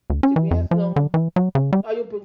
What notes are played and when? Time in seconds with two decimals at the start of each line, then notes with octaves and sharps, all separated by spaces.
0.10 D2
0.23 C#4
0.36 E3
0.51 F2
0.71 F3
0.96 D3
1.14 E3
1.36 F#3
1.55 C#3
1.73 G3